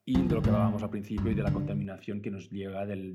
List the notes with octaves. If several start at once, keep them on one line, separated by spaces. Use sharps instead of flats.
F3
D#3
A2
G2
C#3
D3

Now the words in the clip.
Y de lo que hablábamos al principio y de la contaminación que nos llega del,